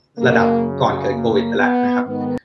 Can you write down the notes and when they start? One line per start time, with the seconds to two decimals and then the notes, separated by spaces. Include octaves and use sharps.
0.18 F#2 C#3 A#3
1.11 A#3
1.59 B3
2.06 G#2 D#3 B3